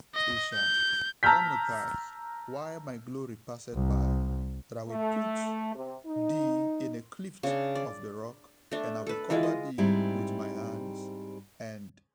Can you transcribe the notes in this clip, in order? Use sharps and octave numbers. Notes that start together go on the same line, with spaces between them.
D#5
G6
A5 A#5 E6 F6 G6 B6
C2
A3
C3
D#4
C#3 D4
D5
A3 D4
A4 B4
E3 G#3 E4 F4
D#5
G#2 G3 C4 E4